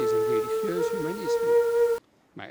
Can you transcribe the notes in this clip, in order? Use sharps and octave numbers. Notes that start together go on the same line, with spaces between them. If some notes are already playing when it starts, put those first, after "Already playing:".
Already playing: A4
A#4